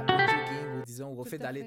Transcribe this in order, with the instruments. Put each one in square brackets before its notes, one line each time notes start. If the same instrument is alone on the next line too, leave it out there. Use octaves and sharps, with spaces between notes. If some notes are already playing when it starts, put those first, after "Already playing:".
Already playing: [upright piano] C3 A3
[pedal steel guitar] F#4
G4
A4